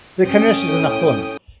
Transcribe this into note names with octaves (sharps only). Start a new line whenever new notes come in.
C#4 G5 D#6
A2